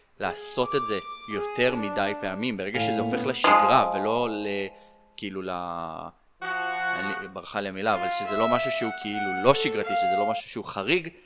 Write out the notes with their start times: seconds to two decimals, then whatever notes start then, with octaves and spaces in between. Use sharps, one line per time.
0.24 G#4
0.62 D6
1.34 G#4
1.71 D4
2.74 A2 F5 G#5
2.98 A#2
3.12 B3
3.44 F3 G#3
6.42 F3 F#4
7.91 F4
8.26 E5
8.83 F#5
9.13 F#5
9.51 A4
9.84 F5